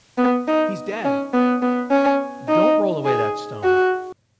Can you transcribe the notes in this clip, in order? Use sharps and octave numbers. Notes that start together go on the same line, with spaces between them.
B3
D#4
C#4
B3
B3
C#4
D#4
G#4
F#4